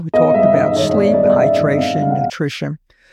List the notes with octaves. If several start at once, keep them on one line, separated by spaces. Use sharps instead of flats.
B3 D#5
G3 E5
D#3 D#5
D#3 C#5
D#5
B3 D5
G3 D5
D#5
D#3 E5
D#3
C4 F5
G3 F5
F#5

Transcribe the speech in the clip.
We talked about sleep, hydration, nutrition,